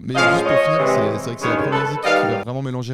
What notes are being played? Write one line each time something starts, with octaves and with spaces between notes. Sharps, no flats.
A2 F3 G#3 C#4 D#5 F5
C#5 D#5
C3 E3 G#3
G2 D#3 G#3 C#4 B4 C#5
A4 B4
D#3 G3 B3 D#5 F5